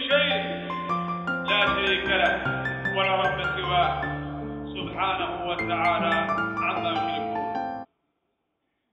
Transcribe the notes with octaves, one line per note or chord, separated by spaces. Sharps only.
F2 F6
G5
F4
C6
F3 D6
D6
C4 F6
C6
F6
C2 D6
G6
C2 G6
G6
C3 F6
A6
G3 A6
C7
D2 G6
F6
D2 C6
G5
D3 A6
A3
A1
F4
A2 C7
C7
G3
A6
D6
A2 F6
D6
A2 F5
G5
A3
A5
C4 G5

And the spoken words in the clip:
شيء. لا شريك له ولا رب سواه. سبحانه وتعالى عما يشركون.